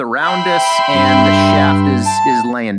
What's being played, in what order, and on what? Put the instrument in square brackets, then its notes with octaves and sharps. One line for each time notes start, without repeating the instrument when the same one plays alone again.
[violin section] E5 G5 C6 [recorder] B5
[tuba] G2
[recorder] A5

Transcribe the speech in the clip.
around us, and the shaft is is laying